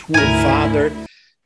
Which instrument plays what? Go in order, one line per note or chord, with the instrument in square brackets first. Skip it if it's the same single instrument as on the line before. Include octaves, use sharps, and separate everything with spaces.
[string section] D2 E4 [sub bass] G#2 [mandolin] A#4 G#5